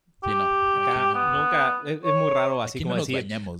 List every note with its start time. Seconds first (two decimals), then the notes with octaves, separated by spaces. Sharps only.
0.23 G4
1.14 B3
2.05 C#5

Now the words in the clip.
Sí, no. Acá no. nunca, es, es muy raro así Aquí como no nos decir, bañamos.